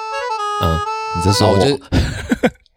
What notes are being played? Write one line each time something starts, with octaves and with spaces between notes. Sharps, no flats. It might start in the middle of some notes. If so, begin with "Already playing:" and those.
Already playing: A4
C#5
B4
A4
G#4
A4
A4
B4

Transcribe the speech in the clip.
嗯，你这说我，我就